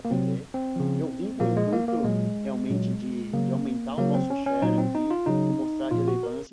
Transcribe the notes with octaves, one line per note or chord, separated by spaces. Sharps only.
A#3
C3 F#3 C4
C4
C#3 F3
A#2 F3 A#3
G#3
A#3
A#3
A#2 F#3 G#3
A#2 F#3
C#3 F#3 A#3
C#3 F#3 A#3
C4
C#4
C#4
A#2 F#3 D#4
C4
D#4
F4
C#3 F#3 D#4
A#2 F3 F4
F#4
A#4